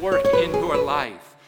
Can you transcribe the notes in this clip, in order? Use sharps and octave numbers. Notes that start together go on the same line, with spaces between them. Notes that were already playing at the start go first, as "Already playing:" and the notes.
C#5
C#5
F#2 F#3 B4
G#4
B4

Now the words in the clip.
work in your life,